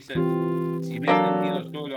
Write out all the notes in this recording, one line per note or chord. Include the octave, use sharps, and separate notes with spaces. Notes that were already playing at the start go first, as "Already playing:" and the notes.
E3 C4 F4 G4
F#3 A#3 D4 A4